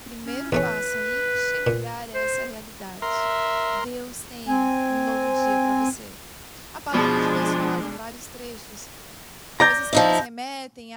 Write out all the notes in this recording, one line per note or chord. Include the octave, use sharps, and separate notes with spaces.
C#4
E2 A3 C#4 B4
A#2
C5
A#4 E5 C6
C4 G#5
B2 F3 G#3 D4
D5 A#5 G6 A#6
F3 D#4 E4